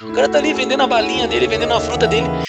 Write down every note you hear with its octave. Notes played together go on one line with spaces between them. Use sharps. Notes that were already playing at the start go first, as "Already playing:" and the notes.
Already playing: A2
E4
A3
F#4
C#4
G#4
C#4 A4
G#4
C#4
F#4
C#4 E4 F#4
D#2 F#4
A4
C#3
C#5
D#2 D#5
D#2 E5
F#5
E3
E5
C#3
B4